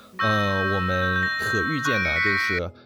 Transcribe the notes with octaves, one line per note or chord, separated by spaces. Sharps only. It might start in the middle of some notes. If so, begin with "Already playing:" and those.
C#6 E6 G6 A#6
G6
G6
A#6
C#6 F#6
D7
C#7
B6
A#6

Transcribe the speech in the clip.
呃，我们可预见的，就是